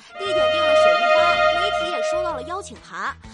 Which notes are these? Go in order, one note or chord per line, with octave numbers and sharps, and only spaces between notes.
D#5 F5